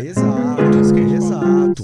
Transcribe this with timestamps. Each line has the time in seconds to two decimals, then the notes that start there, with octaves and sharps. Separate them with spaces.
0.16 A#2 G#3 C4
0.37 B3
0.58 D3 G#3 D4 F4 G#4 B4
1.42 G3 F4